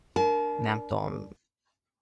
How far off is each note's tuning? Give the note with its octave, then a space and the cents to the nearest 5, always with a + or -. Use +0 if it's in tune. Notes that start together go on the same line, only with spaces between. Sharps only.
D4 +0 A#4 +0 A5 -45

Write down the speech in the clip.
nem tudom,